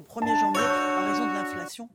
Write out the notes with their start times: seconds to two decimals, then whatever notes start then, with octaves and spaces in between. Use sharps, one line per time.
0.22 D4 A5
0.55 F#4 C#5 C#6 E6 G6